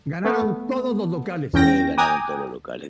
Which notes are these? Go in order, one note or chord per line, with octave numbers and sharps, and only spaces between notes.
A3 B3
E2 C#4 G5 A#6
G5 G#5 A#5 D6 D#6 F#6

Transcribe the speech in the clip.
Ganaron todos los locales. Sí, ganaron todos los locales.